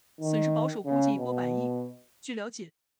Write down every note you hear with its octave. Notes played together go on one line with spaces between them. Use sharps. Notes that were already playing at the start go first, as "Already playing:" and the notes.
D#3
C#3
B2